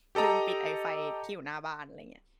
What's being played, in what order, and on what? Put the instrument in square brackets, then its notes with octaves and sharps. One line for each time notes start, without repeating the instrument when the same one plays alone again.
[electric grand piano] G4 A4 D#5 A#5